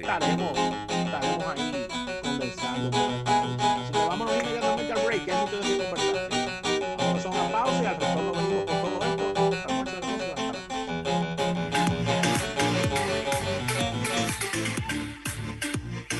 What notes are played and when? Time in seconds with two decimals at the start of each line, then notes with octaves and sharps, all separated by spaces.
0.04 G#2
0.21 F3 G#3 C4 D#4
0.38 G#2
0.54 F3 G#3 C4 D#4
0.71 G#2
0.89 F3 G#3 C4 D#4
1.05 G#2
1.22 F3 G#3 C4 D#4
1.40 F#3
1.57 B3 E4
1.73 F#3
1.90 B3 E4
2.07 F#3
2.24 B3 E4
2.41 F#3
2.58 B3 E4
2.75 B2
2.92 G#3 B3 E4 G#4
3.08 B2
3.26 G#3 B3 E4 G#4
3.42 B2
3.59 G#3 B3 E4 G#4
3.76 B2
3.93 G#3 B3 E4 G#4
4.11 D3
4.27 F#3 A3 C#4
4.44 D3
4.61 F#3 A3 C#4
4.77 D3
4.95 F#3 A3 C#4
5.12 D3
5.29 F#3 A3 C#4
5.46 F#3
5.62 B3 D#4 G4 A#4
5.79 F#3
5.96 B3 D#4 G4 A#4
6.14 F#3
6.31 B3 D#4 G4 A#4
6.47 F#3
6.64 B3 D#4 G4 A#4
6.81 F#2
6.99 C#3 F3 G#3 C4
7.15 F#2
7.32 C#3 F3 G#3 C4
7.48 F#2
7.65 C#3 F3 G#3 C4
7.83 F#2
8.00 C#3 F3 G#3 C4
8.17 G2
8.34 E3 G3
8.50 G2
8.67 E3 G3
8.84 G2
9.01 E3 G3
9.18 G2
9.35 E3 G3
9.51 F#3
9.68 A3 C4
9.86 F#3
10.02 C4
10.08 A3
10.20 F#3
10.37 A3 C4
10.53 F#3
10.70 A3 C4
10.88 E2
11.05 C#3 F3 G#3
11.21 E2
11.38 C#3 F3 G#3
11.55 E2
11.72 C#3 F3 G#3
11.89 E2
12.07 C#3 F3 G#3
12.23 C#3
12.40 F#3 A3
12.56 C#3
12.74 F#3 A3
12.91 C#3
13.08 F#3 A3
13.25 C#3
13.41 F#3 A3
13.58 B2
13.75 F#3 A#3
13.92 B2
14.10 F#3 A#3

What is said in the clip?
estaremos, estaremos ahí condensando toda esta producción. Así que vámonos inmediatamente al break, que hay mucho de qué conversar. ¿eh? Vámonos a una pausa y al retorno venimos con todo esto. Esto es almuerzo de negocios hasta las 3. Thank you.